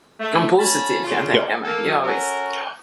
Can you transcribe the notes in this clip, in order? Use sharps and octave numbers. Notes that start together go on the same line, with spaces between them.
A3
D3 C#4 A5 B5
A#2 C#3 F4
A#3 A4
C#4 F#4 A4 A#4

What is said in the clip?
En positiv kan jag tänka Ja. mig. Ja visst.